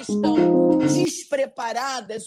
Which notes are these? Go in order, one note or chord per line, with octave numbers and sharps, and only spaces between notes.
G#3
D#4
F3
C4
D#4
D3